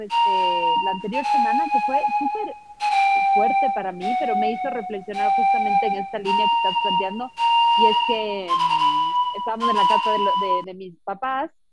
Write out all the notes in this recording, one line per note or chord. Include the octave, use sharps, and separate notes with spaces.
A#5
A5
G#5
G#5
G5
F#5
G5
A#5
A#5
C6
B5
A#5
B5
C6
B5
A#5
B5